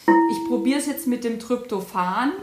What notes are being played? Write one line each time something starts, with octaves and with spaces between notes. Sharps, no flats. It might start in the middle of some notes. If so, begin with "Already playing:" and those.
E4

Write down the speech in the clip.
ich probiere es jetzt mit dem Tryptophan.